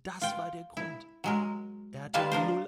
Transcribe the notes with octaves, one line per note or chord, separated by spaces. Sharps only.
F4 G5
E4
F#3 G#3 A#4
G3 G#3 A#3 F4 B4 A5
F3 D4 A#4 C5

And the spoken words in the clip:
Das war der Grund. Er hatte null